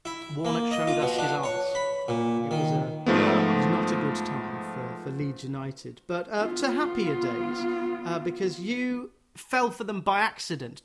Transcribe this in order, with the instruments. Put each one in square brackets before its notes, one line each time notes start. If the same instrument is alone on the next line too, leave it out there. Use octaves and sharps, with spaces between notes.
[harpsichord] E4
A#3
D#5
F4
B2
D4
C#5
B5
A#2
D#3
[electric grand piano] G#2 F3 A3 B3
[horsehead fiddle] B3 F4